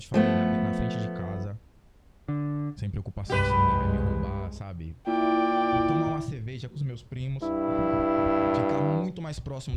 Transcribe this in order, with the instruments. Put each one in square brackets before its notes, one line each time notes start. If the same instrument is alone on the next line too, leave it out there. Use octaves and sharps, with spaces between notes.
[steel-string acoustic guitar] F3 A3 B3
[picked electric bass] D3
[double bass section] C2 G2 G#3 [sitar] G4 B4
[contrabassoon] A#2 [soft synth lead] E4 [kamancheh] D5 G5
[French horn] G2 [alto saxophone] E4